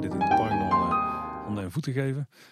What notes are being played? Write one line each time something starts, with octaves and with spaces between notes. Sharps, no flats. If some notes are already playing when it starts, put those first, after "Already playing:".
Already playing: G1 C2 F2 D#3
G3
G#5
D#2 G5
D#2 G#5
D#2 C6
D#6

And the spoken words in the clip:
dit in het park dan uh, handen en voeten geven.